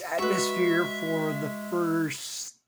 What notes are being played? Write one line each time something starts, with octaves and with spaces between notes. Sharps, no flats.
G#3 F#4 B4 E5 C#6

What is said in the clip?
atmosphere for the first